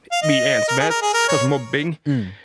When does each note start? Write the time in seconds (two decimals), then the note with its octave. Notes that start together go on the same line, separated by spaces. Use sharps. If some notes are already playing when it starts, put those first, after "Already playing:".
0.11 F5
0.22 D#5
0.68 A#4
0.79 G#4
0.90 A#4
1.02 G#4
1.14 A#4
1.28 C#5